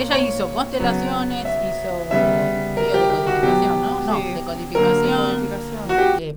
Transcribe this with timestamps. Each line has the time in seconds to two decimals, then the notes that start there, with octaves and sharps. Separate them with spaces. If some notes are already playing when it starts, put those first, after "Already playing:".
Already playing: A#2 A#3 C#5
0.13 C#5
0.79 C#3 F#3 B3
1.45 E5
2.11 C#3 G3 B3 E5
2.77 A#4
2.94 G4
3.10 G4
3.27 F#4
3.43 B2 F#3 B3 G4
4.75 D3 F#3 A#3 A#4
5.89 F#4
5.98 G4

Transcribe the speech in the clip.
ella hizo constelaciones, hizo biodecodificación, ¿no? no, decodificación. decodificación. Eh,